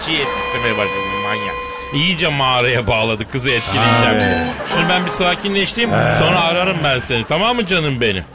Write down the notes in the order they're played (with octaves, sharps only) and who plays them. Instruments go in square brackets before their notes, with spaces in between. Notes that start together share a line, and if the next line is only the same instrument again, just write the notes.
[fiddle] B4 C6
[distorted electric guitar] F4 C#5
[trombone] B3 [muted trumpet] D#4
[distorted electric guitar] G5 [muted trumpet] A5
[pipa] C3 G3 C5 [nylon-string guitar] G#3 [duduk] G#4
[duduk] D#3 [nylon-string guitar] G#3 F4 F5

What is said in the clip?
Çiğ et istemeye başladı manyak. İyice mağaraya bağladı kızı etkileyeceğim diye. Şunu ben bir sakinleştireyim sonra ararım ben seni tamam mı canım benim?